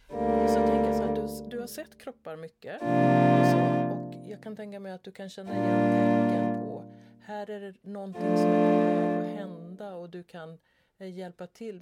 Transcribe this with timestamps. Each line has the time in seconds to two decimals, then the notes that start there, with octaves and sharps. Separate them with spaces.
0.13 D2 D3 G3 A#3
2.82 C3 F3 A#3 D4 F4
5.50 A#2 G3 A#3 D4 F4
8.18 F3 A3 D4 F4